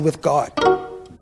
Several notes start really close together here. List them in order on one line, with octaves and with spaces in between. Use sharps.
D4 A#4 F#4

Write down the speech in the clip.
with God